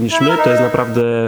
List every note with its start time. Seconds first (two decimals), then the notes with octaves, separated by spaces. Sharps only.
0.11 E4
0.20 E5
0.29 A#4
0.38 D#4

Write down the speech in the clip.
niż my, to jest naprawdę